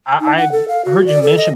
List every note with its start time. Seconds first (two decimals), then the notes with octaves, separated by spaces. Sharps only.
0.21 D#4
0.37 F#5
0.52 A4
0.68 F5
0.85 F#4
1.06 D5
1.23 A4
1.37 D#5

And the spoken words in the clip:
I, I've heard you mention